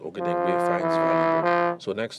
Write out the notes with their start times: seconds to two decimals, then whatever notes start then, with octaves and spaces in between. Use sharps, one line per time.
0.18 F3
0.80 E3
1.43 F3